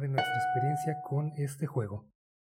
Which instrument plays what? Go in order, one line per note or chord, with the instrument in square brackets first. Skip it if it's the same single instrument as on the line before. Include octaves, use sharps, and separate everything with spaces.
[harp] F#5